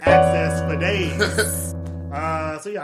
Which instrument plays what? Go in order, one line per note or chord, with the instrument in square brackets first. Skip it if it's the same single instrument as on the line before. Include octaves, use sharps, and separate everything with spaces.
[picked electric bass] F2 E3 [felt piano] C#5 D5 F#5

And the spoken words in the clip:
Access for days. Uh, so yeah,